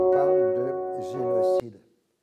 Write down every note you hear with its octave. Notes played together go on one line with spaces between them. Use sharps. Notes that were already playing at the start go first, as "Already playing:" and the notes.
Already playing: F#2 D#3 F#3
F#4
F#2 D#3 F#3 F#4